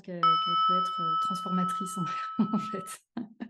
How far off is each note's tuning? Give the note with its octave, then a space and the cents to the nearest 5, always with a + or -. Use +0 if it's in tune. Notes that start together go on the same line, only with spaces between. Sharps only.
E6 -20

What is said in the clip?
qu'elle peut être euh, transformatrice, en fait.